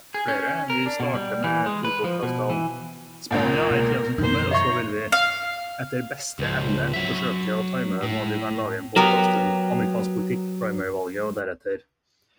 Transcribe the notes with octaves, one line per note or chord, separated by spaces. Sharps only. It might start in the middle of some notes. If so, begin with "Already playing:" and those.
G#4
C#4
A#4
D4
B2
G3
E3
G#3
B4
F3
B2
E3
G#1 C#2 A#2 A#3 A#4
B2
F#2 B2 D#3 E3 A#3 C5
C#5 D#5 E5 A#5 C#6
F5
C#2 F3
F#3 E5
A2
F#3 B3 G4 A#4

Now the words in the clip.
flere. Vi starter med to podkaster om Spania i tida som kommer, og så vil vi etter beste evne forsøke å time det sånn at vi kan lage en podkast om amerikansk politikk, primary-valget, og deretter